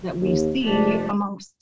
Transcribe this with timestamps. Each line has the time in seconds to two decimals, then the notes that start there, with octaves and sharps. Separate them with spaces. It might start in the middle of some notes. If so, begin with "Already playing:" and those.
0.21 D#2
0.62 F1 A3 D4